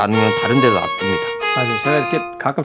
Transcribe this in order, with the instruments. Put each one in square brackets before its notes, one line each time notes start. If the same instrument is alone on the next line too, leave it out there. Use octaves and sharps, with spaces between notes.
[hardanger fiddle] A#4 [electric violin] C#6
[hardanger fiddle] C#5
A#4
[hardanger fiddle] G#4 [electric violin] D#6
[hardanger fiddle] F4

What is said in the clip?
아니면 다른 데다 놔둡니다. 맞아요. 제가 이렇게 가끔